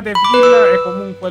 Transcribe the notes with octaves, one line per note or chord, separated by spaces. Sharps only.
B5
D6
B4
E6